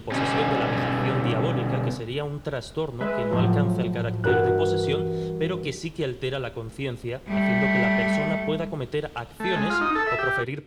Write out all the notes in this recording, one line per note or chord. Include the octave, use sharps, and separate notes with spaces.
B2 D3 G3 C#4
G#3 B4 E5
A2 F3 F#3
G2 E3 F#4 A#4 F#6
G3 A3
A3
G#3
F4
D#4
A4
E5
G4